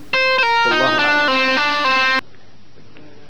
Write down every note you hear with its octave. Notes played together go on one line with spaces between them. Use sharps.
C5
C5
A#4
D#4
D4
C4
D4
C4